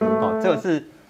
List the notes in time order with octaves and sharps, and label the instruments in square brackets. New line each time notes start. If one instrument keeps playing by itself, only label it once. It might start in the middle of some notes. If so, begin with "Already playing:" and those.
[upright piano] A3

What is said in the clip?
好，这个是